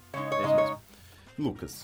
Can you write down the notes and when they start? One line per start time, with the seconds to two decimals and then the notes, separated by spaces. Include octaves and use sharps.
0.13 C#3 G#3 D#4 C#5
0.32 C#5
0.43 C#3 G#3 D#4 D#5
0.58 C#5